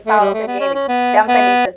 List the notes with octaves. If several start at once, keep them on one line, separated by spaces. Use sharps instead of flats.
A3
G3
A3
B3
C#4
C#4
B3
B3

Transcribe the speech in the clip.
sábado que viene. Sean felices.